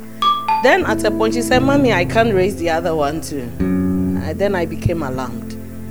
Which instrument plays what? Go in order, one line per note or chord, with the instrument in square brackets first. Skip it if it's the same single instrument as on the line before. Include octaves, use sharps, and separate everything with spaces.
[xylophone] D6
A5
[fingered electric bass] G#1 C3
[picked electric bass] F#2